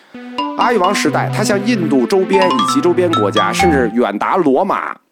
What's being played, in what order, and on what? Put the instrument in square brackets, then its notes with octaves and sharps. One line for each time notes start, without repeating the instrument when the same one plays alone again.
[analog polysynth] B3
[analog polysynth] D4 [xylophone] B5
[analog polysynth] B3 [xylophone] B5
[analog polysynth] B3 [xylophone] C6
[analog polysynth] C3
B3
C3
A3
A3
C4
[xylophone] A5
[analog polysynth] C3 [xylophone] B5
[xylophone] C6
D6
[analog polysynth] B3 [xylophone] E6
[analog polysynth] A2
[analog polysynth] A2 [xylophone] E6
[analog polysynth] F3 [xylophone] D6
[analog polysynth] E2 [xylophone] G5